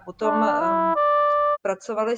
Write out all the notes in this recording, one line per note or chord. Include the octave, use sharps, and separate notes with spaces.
D4
E4
D5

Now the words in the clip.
potom e, pracovali